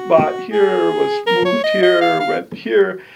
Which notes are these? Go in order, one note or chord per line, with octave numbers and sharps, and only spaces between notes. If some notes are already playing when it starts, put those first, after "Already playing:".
Already playing: F#4
G#4
A#4
C#5
D#5
D#5
F5
F5